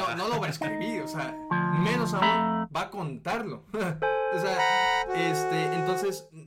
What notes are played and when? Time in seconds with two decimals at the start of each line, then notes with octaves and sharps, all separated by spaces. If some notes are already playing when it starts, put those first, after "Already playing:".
0.61 D#4
1.51 D2 F3
2.22 F2 A3 E5 A#5 B5
4.02 A4 C5 G#5
4.58 F#5 A#5 B5
5.08 F#4